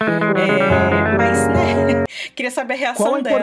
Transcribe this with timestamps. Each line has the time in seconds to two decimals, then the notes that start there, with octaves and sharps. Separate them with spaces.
0.01 A3
0.07 E3 G#3
0.21 G#3
0.28 G3
0.35 F#3
0.49 C#3 G#3
0.60 G3
0.70 F#2 G#3
0.91 E3 G#3
1.05 A3
1.12 G3
1.20 A#3
1.34 C#3
1.54 F#2
1.76 C#3